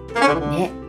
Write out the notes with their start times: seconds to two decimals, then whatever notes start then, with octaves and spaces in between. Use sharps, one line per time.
0.16 A#3
0.22 C#4
0.28 D3
0.34 E3
0.40 D3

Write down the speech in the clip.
ね